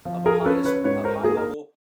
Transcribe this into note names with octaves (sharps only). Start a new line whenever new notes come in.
F3
G#4 A#4
C#4 A4 B4
B4 C#5
G#2 B4 C#5
A#4 C5
A#3 G#4 A#4
A#4